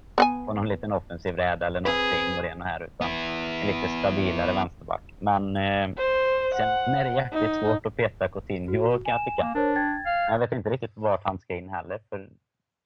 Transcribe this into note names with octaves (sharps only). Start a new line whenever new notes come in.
B3 F#5 G#5
C4 G#4 B4
B3 E4
C5
F#5
D#4
F#4
G#5 E7
A#3
D4 A#4 C5 C#5
G5 G#6 A6
F5